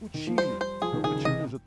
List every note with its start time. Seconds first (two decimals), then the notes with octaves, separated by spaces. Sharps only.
0.14 D#3
0.27 F3
0.38 G3 C5
0.61 C5
0.82 F3 G#4
0.93 D#3
1.04 D#3 G#4
1.15 C#3
1.25 C3 D#5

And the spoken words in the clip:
учили. Но почему же